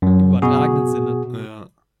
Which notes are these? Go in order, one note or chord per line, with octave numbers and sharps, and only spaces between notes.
F#2 F#3
B2 F#4 G#4